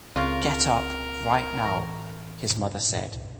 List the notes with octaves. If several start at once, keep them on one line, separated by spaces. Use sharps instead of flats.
C#2 C#3 C4 F4 A#4
A2 E3 A#6